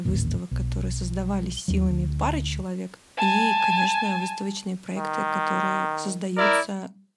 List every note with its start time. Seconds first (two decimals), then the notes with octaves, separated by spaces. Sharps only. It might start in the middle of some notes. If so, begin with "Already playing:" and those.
0.05 A1 D#2 A#2
0.51 B1
1.68 D#2 F#3
1.90 D2
3.17 G#5 A5
4.96 D#3
6.36 E4 A#4 D5